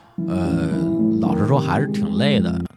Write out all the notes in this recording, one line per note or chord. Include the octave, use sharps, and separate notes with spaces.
E3
A1
E3
A2
D#3
C3
G#3
G#3
F2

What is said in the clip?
呃，老实说还是挺累的。